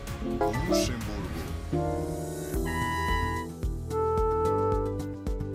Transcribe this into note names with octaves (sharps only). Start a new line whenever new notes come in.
A3 C4 F4
E4 G#4 C5 F5 G#5 B5
A#1 A5 D6 B6
G3 D#4 F4 D5 E5
G#1 F2
E2
D#3 D4 F4
G#5 A#5 B5
A4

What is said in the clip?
Luxemburgo.